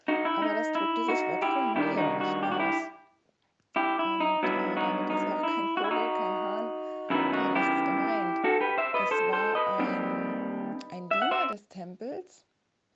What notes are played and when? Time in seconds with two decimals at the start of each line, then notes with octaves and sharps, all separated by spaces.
0.08 D#4 F#4
0.25 E4
0.42 D#4
0.75 E4
1.08 D#4 F#4
1.42 E4 G4
1.75 G2 D#3 G3 E4 G4
1.97 D#4 F#4
2.20 D#4 F#4
2.43 G4
2.52 F#4
2.59 E4 G4
3.76 E4 G4
3.99 E4
4.20 D#4
4.43 G2 F#3 B3 D#4 E4
4.77 D#4 F#4
5.10 D#4
5.43 E4
5.77 F#4
5.84 E4
5.91 D#4 F#4
7.10 F#2 D#3 F#3 B3 D#4 E4
7.32 D#4 F#4
7.55 E4 G4
8.44 F#4 A4
8.61 G4 B4
8.78 C5 E5
8.94 B4 D#5
9.11 A4 C5
9.33 A4 C5
9.55 B4 D#5
9.78 D#2 D#3 G3 C4
11.11 E5
11.22 F#5
11.31 C5 E5